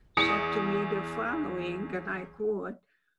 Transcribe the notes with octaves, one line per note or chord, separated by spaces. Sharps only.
E2 E3 D#6 C#7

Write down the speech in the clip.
said to me the following, and I quote: